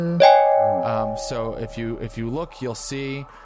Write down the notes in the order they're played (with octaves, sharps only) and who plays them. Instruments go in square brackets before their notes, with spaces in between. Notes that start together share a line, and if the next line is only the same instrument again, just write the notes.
[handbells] C#5 D#5 G5 G#5